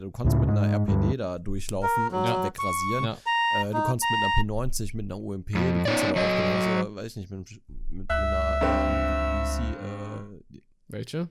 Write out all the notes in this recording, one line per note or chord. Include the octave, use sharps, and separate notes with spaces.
C#2 A2 C#3
G#2
D2 G2
A#4
F#3
C#6
A#5
D#4
A#5
F2
B3 D#4 C#5 D5
F#3 D#5
C#2 E5 F#6
G2 C4